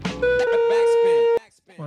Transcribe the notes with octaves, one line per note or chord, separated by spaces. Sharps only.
B4
A#4